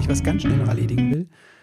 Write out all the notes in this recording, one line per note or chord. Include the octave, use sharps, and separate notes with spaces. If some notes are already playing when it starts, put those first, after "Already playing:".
Already playing: F#1 E2 C#3
C#4
D4
A1 A2 C#4
B3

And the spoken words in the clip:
ich was ganz schnell noch erledigen will